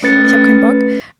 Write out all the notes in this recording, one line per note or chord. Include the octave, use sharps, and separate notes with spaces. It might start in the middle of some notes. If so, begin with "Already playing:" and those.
A3 C#4 B4 A6 C#7